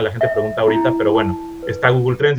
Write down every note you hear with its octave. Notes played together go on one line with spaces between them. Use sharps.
E5
E4
A5
B4